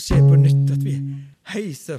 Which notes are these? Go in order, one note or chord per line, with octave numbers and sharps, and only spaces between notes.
C#3 C#4